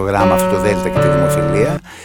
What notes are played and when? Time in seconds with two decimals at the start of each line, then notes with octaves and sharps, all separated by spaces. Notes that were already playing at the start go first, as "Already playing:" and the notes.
0.20 F#3
0.95 D3 D4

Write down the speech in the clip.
γράμμα αυτό το Δέλτα και τη δημοφιλία